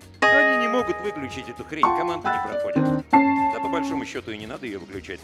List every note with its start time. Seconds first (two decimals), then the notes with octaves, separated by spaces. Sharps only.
0.22 G#4 D#5
1.83 F4 F#5 G5 A5 C6 C#6
2.24 F#5 G5 B5 E6 F#6 A6
2.52 D5
2.76 D#3 C4 D4
3.13 C#4 A5 C7